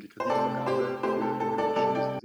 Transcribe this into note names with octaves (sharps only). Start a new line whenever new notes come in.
C5
C3 A4 D5
A3
G4 C5
C3 A3 G4 C5
A4
A4
A4 D5
C3 G3 A4 D5
D5 G5